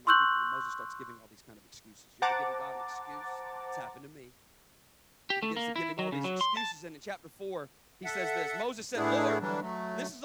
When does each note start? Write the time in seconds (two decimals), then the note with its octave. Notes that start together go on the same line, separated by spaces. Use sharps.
0.07 C6 C#6 E6 F#6 G6 F#7
2.22 C5 F#5 A5 A#5 D6 A6
5.30 G4
5.42 A3
5.57 A#3
5.76 E4
5.99 F#3
6.12 C#3
6.24 F#3
6.41 C6
6.57 A5
8.04 A4 E5 F#5
8.96 A2 A3 B3 D4 E4 G#4
9.40 D3 E3 F#3 G3 D4
9.61 F#3 A3